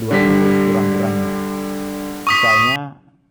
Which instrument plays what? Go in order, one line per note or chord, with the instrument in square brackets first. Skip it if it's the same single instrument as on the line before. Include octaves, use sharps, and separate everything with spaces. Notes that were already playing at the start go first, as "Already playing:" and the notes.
[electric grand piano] D3 G3 B6
[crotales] C#6 D#6 B6